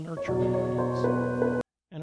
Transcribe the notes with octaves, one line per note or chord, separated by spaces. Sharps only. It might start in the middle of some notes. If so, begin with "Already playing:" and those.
C#5
E2 B2 F#3 D5
C#5
C5
B4
B4